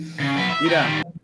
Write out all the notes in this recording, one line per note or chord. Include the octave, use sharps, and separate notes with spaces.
C#3
F#3 B4
E5
A#4 G5
D#3 G3